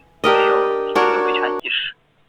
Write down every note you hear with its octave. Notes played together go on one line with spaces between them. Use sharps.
D4 G4 A#4 D#5
D4 F#4 A#4 C#5